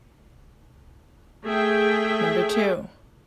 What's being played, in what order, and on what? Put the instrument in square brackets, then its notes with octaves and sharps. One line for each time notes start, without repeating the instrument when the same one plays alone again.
[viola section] A3 G#4 E5 G5